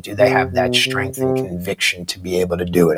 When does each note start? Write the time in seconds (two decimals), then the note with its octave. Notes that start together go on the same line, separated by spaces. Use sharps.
0.20 C3
0.53 B2
0.86 C3
1.18 C3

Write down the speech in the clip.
Do they have that strength and conviction to be able to do it?